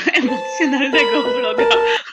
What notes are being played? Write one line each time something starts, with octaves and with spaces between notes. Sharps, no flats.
B4
C5 A5
A#4 B5
B4
A#4 A5
A#4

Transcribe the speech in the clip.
emocjonalnego vloga